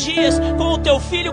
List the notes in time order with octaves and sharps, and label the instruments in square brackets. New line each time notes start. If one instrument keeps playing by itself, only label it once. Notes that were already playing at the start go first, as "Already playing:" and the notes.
[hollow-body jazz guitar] E4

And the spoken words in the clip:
dias com o teu filho